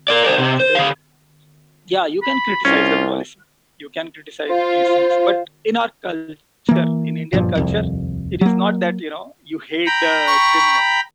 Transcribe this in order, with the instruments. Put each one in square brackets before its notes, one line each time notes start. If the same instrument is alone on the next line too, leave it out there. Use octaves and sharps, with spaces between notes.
[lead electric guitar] A#4 D5
C5 D5
C3
C5
D3 F5
[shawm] B5
[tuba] C2 [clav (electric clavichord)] C#4 [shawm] F4
[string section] F4 [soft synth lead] C5
[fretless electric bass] E3 A#3
F#1 G2 A#2 F3
D#1 C2 F2
F#3 A#3
[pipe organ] G5 A#5 B5
[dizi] C#6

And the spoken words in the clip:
And uh, yeah you can criticize the policy. You can criticize these things. But in our culture in indian culture it is not that you know you hate the criminal.